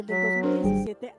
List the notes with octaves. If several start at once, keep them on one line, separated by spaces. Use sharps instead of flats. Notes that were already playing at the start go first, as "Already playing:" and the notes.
F#3 B6
D4 A#4 C5
G#1 G3 G#4 G5